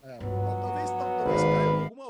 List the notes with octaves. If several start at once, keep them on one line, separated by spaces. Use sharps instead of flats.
G2 F3 F#3 B3
G#1 D#3 B4 F5